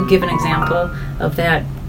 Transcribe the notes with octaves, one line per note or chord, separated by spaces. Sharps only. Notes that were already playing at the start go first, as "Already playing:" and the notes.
Already playing: B2 C#6 D#6
C6
A#2 B5 C#6
A#5 C6
D6 E6
D#6 F6